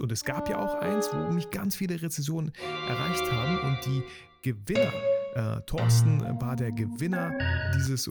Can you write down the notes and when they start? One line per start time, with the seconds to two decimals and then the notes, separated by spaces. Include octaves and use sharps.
0.23 D4
0.82 G#4
2.58 D#2 F#4 C5 F5 D6 B6
4.75 C#5
5.78 A#2
6.24 A#3
7.13 C4 C#5
7.40 F2 B2 D#5 A#5 F#6 G#6
7.61 F#2 F#6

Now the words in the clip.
Und es gab ja auch eins, wo mich ganz viele Rezessionen erreicht haben. Und die Gewinner, äh, Thorsten war der Gewinner dieses